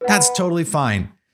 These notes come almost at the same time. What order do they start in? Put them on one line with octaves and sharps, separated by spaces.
B4 F#5 A#5 B5